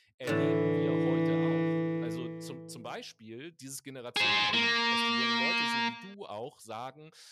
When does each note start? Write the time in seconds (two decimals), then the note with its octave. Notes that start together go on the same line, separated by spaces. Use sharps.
0.27 A2 D3 E3
4.16 G#4 C5
4.54 A#3